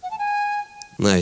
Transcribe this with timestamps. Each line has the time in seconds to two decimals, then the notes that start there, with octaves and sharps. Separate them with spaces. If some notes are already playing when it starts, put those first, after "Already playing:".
0.03 F#5
0.11 A5
0.19 G#5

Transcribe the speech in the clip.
No,